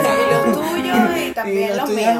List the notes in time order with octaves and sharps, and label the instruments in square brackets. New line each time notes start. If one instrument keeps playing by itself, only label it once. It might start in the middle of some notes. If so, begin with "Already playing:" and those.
Already playing: [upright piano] G#3 [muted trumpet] C#5
[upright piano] C4
G#4
F4
G#3
C4
G#4
F4